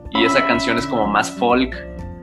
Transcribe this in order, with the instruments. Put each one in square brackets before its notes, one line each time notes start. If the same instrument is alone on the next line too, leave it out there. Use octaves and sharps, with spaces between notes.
[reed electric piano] C#4 [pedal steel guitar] E5 [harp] B5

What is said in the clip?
Y esa canción es como más folk,